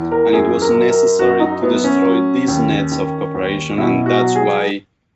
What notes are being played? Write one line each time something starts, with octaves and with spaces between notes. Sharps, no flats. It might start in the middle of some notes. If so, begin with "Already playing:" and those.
Already playing: E2
A#4
F#2 G#4
A#4
F#3
A#4
F#2 F#4
D#4
F#3 B3
C#4
F#3
D#2
D#3
D#2
B2 E4
F#4
F#3
G#4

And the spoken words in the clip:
and it was necessary to destroy these nets of cooperation, and that's why